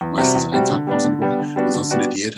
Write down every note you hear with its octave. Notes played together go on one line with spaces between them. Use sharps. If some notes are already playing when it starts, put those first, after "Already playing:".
E2
C3 G3 C4 F#4
E2
C3 G3 C4 F#4
D3
G3 B3 D4
D3
G3 B3 D4
D3
G3 B3 D4 F#4
D3
G3 B3 D4 F#4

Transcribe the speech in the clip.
Meistens einen Tag Pause in die Woche. Ansonsten in der Diät